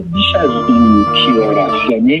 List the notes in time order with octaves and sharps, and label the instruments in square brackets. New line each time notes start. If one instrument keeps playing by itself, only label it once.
[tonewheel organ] F2 [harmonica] D5
[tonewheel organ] D#3 A#3 F4
F2
D#3 A#3 F4
[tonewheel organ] D3 [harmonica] D5
[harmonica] D5
[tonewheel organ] A3 D#4 A4 [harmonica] D5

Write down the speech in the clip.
بیش از این QR است؟ یعنی